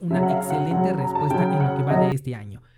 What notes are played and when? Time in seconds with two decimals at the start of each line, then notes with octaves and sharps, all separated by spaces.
0.11 C#3 F#3 E5
0.23 F#5
0.30 F5
0.50 F#5
0.71 C#3 F#3 F#5
1.00 A#5
1.15 A5
1.30 C#3 F#3 G5
1.61 F#5
1.90 C#3 F#3 D#5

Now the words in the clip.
una excelente respuesta en lo que va de este año.